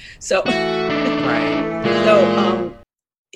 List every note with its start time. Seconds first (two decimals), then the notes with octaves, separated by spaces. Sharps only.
0.46 E3 A3 F#4
0.90 D4 D#4
1.85 A#2 G#3